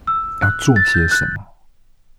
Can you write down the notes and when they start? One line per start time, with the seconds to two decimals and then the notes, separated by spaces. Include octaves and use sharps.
0.07 E6
0.42 F#6
0.76 A6
0.94 G6
1.11 F#6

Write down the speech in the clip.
要做些什么，